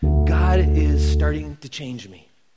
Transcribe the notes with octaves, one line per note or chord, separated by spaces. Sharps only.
D2